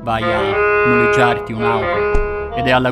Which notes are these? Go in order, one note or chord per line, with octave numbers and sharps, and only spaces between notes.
F3
G3
G#3
G#3
G3
F3
G#3
A#3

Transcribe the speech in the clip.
vai a noleggiarti un'auto ed è alla